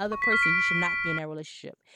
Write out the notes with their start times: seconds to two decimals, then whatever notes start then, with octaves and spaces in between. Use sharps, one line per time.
0.12 C#6
0.22 B6
0.32 F6
0.43 D7